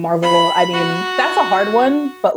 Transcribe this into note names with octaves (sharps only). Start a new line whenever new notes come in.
B5
F#4